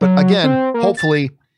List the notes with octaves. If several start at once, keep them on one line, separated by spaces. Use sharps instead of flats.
F#3
C4
A#3
A6